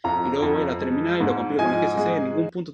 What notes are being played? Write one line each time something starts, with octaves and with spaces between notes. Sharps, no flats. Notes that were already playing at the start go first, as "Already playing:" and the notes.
F2 F5 A#5
F2
G#3
G#2
F3 D#5 G#5
G#3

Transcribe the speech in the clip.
y luego voy a la terminal y lo compilo con el GCC, en ningún punto